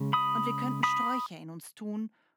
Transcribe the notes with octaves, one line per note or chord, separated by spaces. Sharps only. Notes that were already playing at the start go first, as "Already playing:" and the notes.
Already playing: C#3 G#3 C#4
B5 D#6
B5 D#6